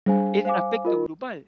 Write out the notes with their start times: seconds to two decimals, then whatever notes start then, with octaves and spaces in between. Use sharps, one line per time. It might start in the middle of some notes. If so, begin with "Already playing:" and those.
0.06 G3 D4 G#4 C5 F5 G#5
0.45 C5 F5 G#5 D6
0.85 F4 A#4 D#5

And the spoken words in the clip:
es de un aspecto grupal.